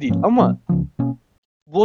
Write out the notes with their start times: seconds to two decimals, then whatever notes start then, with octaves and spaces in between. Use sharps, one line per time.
0.09 G#2 F3 A#3 C#4
0.39 A#2 F#3 B3
0.69 C#2 C#3 F3
0.99 B2 A#3 C#4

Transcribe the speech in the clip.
değil ama bu